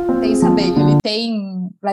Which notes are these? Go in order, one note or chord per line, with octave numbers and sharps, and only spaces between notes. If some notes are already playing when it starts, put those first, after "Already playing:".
Already playing: F4
C4
G#4
F3
F4
D3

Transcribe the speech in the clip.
pensa bem, ele tem,